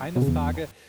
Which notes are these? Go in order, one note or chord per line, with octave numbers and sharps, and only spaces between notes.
B2
C#3
E2